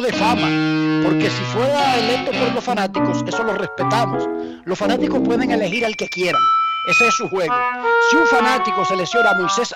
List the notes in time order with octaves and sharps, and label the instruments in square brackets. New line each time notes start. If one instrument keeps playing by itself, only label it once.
[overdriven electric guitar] F#2 D#4
D#3
B2
C4 F#4
G3 C4
[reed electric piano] G3
B2 A#3 C#4 D4 B5 D#6
A4 C#5 F#5 A#5 F6
C3 C#4 G4 G5 B5 D6
B3 E4 G#4 F5
[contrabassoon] G2
B1
C2
A1
G2
[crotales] D7
E6
D#7
[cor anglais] B3
A#4
A3
F#4
F5
G3